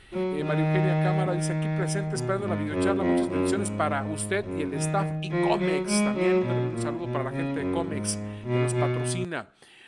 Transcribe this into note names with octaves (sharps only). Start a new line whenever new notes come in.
F#3
D#3
D#3
B2
G#2
F#2
F2
F#2
G#2
F#2
D#3
F3
F#3
G#3
F#3
B2
A#2
B2
C#3
F#2
G#2
B2
B2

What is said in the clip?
Eh, María Eugenia Cámara dice aquí presente esperando la videocharla. Muchas bendiciones para usted y el staff y Comex. También un, un saludo para la gente de Comex que nos patrocina.